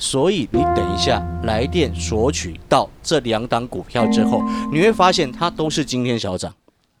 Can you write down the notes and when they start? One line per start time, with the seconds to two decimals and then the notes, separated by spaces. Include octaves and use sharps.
0.54 E2 F3 F4
3.98 G#3 A3 C4 A#4 D5 F#5
4.40 C6